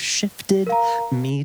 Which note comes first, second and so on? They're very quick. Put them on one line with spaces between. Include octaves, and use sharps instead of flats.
A#4 F5 A#5